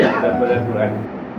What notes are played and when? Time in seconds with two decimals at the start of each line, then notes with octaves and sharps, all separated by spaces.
0.22 E5
0.33 B3 F#5
0.55 A2
0.77 G#3